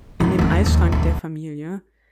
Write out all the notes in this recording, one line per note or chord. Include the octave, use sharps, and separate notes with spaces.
D#3 D#4
A3 C#4
E2
D#2
D2